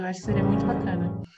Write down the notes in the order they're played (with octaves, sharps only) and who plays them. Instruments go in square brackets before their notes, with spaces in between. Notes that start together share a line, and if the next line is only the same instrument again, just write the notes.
[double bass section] A1 F#2 C#3 G3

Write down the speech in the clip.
Eu acho que seria muito bacana